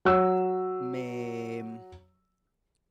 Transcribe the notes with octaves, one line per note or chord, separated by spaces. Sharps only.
F#3 E6